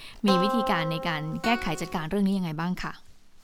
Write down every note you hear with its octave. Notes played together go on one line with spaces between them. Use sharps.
C4
F#4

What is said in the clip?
มีวิธีการในการแก้ไขจัดการเรื่องนี้ยังไงบ้างค่ะ